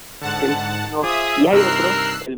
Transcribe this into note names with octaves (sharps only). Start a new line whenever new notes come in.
G#2 D3 F#5 A5
F4 G#4 C5 E5 D6 D#6
G2 C3 D#4 A#4 E6 F#6 C7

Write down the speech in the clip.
que no, y hay otros, el